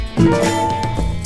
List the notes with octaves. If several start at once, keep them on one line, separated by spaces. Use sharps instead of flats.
E4
A#4
D5
E5
A5